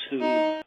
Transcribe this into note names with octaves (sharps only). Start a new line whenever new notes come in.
D#4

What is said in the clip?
who